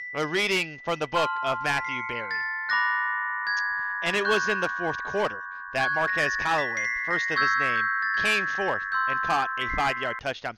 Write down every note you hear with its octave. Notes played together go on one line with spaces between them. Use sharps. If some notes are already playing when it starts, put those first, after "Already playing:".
Already playing: B6
A5 C6 F6
B6
C7
C#7
A6
B5 D6 F#6 A#6
G#6
C#6 F#6 G6
C#6 F#6 G#6
A#6
A6
B6
C7
B6
A#6
C#6 E6 G6 G#6
G6
A6
G#6
C6 E6 G6
B6
C7